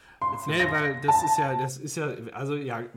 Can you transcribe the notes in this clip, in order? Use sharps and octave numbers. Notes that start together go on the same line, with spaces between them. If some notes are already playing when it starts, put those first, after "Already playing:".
C6
A#6
A5